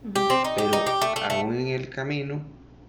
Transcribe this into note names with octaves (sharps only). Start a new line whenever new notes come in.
G4
C4
D#4
G4
D#4
G4
A3
A3
A3